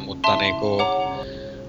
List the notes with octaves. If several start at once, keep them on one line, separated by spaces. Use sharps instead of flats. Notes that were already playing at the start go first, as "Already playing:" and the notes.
E5 A5 C6
C#5 F#5 A#5 D6